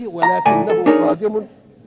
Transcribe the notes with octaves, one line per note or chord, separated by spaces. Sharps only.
A#5
C#2 G#2 A3 D5 G#5
A4
D4 D#4 G#4 A#4 C#5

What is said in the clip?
ولكنه خادم